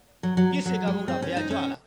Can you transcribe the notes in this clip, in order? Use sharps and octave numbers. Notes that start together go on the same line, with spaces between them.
F#3
F#3
F#3
G#3
C4
C#4
D#4
C#4